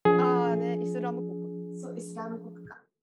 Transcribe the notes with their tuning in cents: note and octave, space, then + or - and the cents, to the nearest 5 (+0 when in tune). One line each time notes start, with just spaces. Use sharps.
F3 +0 D4 -40 G#4 +15